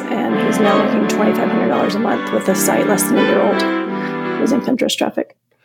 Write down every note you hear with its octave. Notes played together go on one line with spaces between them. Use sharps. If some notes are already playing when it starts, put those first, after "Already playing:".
Already playing: G3 B3 D4
D3 F3 A3 C4
C#5 D#5
D3 F#3 A3
G3 B3 D4 C#5 D#5
B4 C#5
E3 G3 A#3 D4
G3 C4 A4 B4
E4 F#4
E3 G3 B3 D4
E4 F#4